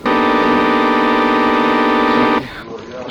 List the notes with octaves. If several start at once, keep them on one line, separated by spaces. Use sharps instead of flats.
A#3 B3 D4 D#4 G4 A4